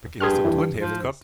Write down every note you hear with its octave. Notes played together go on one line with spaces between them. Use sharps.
G2 G#4 C6 F6
E3
F3